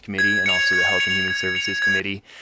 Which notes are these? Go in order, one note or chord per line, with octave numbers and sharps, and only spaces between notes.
G#6
C#7 F7
G#6
C#7 F7
G#6
C#7 F7
G#6